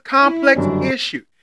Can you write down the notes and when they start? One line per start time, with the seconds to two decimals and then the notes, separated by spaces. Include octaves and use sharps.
0.20 E4
0.55 F#1 F#2 D3 G3 C#4 D4